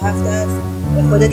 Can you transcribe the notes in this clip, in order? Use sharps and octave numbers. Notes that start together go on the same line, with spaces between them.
F#2
D2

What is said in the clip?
هفته است. به خودت